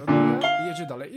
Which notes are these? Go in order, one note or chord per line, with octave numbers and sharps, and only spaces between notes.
A#2 D3
F5 G7